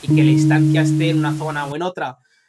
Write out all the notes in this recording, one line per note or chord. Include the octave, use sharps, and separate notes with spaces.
D3 D#4